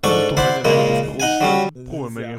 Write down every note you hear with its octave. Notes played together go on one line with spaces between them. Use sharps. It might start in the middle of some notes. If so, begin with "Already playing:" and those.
G#2 D4 A4 C#6
E4 C5 D5 F#5
A#2 C#3 G#3 A#3
D#4 F#5 G#5
F#3 G3 C#4